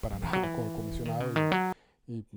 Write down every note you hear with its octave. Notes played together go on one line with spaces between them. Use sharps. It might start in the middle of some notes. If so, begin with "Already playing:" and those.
F#3
E3
F#3
E3
D#3
C#3
D#3
F#3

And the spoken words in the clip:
para nada con el comisionado y,